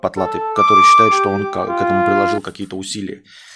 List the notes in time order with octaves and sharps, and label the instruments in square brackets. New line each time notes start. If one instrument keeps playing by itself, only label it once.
[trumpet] A4
D6
G4
F4